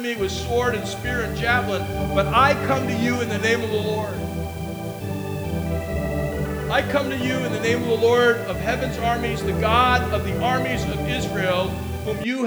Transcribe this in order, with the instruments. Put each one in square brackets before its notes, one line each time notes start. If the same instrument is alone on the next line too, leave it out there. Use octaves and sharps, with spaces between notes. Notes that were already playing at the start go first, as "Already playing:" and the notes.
Already playing: [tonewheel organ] G5
E2 B2 G3
A2 G3 E5
G5
D2 D3 G3 E5
E5
G5
G2 G3 G5
D2 D3 G3
G2 D3 G3 E5
E5
E5
E5
G2 E3 G3 G5
G5
G2 G3 A5
G2 E3 G3
E2 E3 G3 G5
A2 E3 G3
G2 D3 G3 A5
E2 E3 G3 G5
E5
D2 D3 G3
D2 D3 G3 B4
A4
B4
G2 G3
A2 E3 G3 D5
D4
G2 E3 G3 E4
G5
A2 G3 E5
D2 D3 G3
A5
G5
E5
D5
D2 D3 G3 B4
G4
E2 E3 G3 A4
E2 B2 G3
A2 E3 G3 B4
E5
D2 D3 G3 G5
A2 E3 G3
E2 B2 G3 A5
G5
D3 G3 D5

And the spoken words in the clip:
me with sword and spear and javelin, but I come to you in the name of the Lord. I come to you in the name of the Lord of heaven's armies, the God of the armies of Israel, whom you